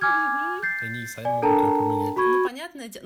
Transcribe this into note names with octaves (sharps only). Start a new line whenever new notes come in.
G#5 D6 F6 G#6
G6 A6 C7
D5 G#5
D4 A4 A#4 G5 A5 A#5
F#4 B5 C#6 G#6